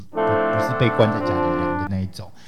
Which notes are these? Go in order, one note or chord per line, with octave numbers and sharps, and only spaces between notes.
A2 F3 A3 C4 D4
D3 A3 C4
D3 F3 C4 D4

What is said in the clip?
不不是被关在家里养的那一种，